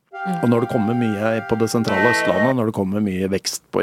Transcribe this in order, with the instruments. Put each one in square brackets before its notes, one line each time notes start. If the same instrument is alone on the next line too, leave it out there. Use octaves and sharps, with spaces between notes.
[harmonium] G4 F5
[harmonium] E3 [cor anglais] A3 [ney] D#5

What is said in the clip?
Gjeldsvekst. Og når det kommer mye på det sentrale Østlandet, når det kommer mye vekst på,